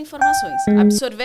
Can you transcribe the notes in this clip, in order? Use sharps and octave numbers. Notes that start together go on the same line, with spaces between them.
G5
G#3